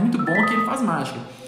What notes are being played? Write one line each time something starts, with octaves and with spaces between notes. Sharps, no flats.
E6
A6
B6
D#6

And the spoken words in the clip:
muito bom que ele faz mágica.